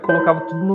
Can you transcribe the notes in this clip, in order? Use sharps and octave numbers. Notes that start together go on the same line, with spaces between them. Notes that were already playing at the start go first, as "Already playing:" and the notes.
F#4
C#5
F#4
E4